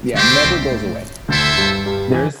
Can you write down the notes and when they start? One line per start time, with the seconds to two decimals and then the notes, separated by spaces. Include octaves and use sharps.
0.14 D2 D3 A3 C4 G4 C5
0.42 C2 C3
0.72 A2
1.28 D2 D3 E4 A4 C5 E5
1.58 G2 G3
1.86 G2 G3
2.14 E3